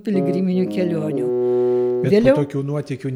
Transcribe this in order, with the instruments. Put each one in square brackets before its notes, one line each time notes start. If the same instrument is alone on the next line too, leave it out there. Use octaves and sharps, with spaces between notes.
[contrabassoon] C#3
B2
G#2
C#3
B2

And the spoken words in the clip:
piligriminių kelionių. Bet vėliau tokių nuotikių